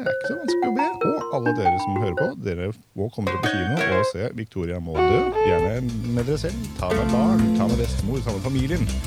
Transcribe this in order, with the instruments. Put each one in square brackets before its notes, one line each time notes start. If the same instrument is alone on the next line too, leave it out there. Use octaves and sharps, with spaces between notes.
[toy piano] C5
C#5
F4
F#5
A#5
A#4
C6
D4
G5
B5
F#4
C5
[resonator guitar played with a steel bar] F#3 [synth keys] C5
[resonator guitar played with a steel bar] D#4 C#5 [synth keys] F#5 G6
[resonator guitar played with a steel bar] E4 A#4 C#5
[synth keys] C5
[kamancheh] F#4
A4
[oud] F3 A3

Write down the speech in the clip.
Jeg er ikke så vanskelig å be. Og alle dere som hører på, dere må komme dere på kino og se Victoria må dø. Gjerne med dere selv. Ta med barn, ta med bestemor, ta med familien.